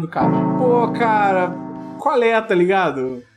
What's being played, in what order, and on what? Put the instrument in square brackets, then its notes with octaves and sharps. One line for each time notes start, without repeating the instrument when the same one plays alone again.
[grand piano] C3 D#3 F#3 A3